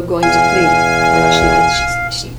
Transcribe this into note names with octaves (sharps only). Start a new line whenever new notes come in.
E2 F5 G#5